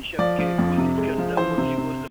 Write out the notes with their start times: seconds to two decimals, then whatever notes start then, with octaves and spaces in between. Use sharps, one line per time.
0.19 F3 D5
0.39 F3
0.59 F2
0.78 C3
0.98 G#3
1.18 F3
1.37 E3 C5
1.58 C3
1.78 C3